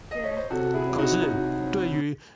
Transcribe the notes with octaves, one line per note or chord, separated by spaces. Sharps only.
D#5
C#5
C5
C3 F#4 A4
E4 G#4
F#3 C4
D#4 F#4
C3 D#4 F#4
F#3 C4